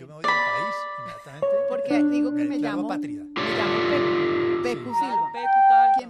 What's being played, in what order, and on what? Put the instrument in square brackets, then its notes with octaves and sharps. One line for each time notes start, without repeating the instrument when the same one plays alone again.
[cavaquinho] D5 B5
[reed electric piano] C#5
D4
[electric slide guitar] F4 G4 A4 C#5 D5
[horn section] A#5
G5